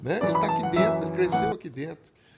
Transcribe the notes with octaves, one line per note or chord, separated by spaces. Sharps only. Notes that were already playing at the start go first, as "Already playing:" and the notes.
F#2 E3 D5
B5
A5
F#5
F#2 E3 E5
A2 E3 F#5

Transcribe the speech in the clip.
Né? Ele está aqui dentro, ele cresceu aqui dentro.